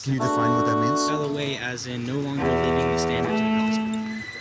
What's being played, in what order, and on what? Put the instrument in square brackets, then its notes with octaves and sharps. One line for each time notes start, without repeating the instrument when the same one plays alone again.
[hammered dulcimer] A3 B3 D5 [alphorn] D4 [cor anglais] F#4
[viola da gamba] E2
A3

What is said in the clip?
Can you define what that means? Fell away as in no longer living the standards of the gospel.